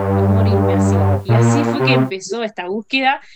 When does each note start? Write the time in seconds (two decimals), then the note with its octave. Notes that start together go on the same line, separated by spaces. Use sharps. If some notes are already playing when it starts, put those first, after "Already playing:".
Already playing: G2
1.29 A#2
1.79 C3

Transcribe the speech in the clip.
y morirme así. Y así fue que empezó esta búsqueda.